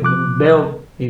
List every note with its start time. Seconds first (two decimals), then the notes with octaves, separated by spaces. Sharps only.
0.02 C3 F3 D6 F#6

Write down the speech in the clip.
veo, y